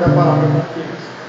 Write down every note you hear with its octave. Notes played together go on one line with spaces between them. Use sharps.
B2 D3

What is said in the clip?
da palavra confiança,